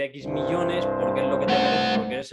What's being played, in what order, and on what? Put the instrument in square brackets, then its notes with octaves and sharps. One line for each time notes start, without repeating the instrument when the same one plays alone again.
[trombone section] C2 G2 C5
[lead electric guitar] A3 F#5